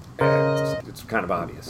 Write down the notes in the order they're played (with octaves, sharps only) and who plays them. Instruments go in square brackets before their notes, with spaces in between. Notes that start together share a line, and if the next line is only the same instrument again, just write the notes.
[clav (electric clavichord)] C#3 A#4 C5 [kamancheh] D#5